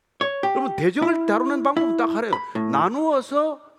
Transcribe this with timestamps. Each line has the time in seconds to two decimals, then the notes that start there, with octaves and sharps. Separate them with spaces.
0.21 C#5
0.43 G4
1.02 E4
1.77 E4
2.33 B5
2.55 A2